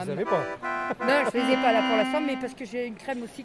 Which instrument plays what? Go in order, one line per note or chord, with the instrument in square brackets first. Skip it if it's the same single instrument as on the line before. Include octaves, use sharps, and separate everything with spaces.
[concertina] E4 G4 B4 D5
B3 F4 B4 E5 G5
B3 F4 B4 E5 G5
[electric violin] C4 [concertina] E4 B4 D5 F5
[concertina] E4 B4 D5 F5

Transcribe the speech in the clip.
vous n'avez pas? Non, je les ai pas là pour l'instant, mais parce que j'ai une crème aussi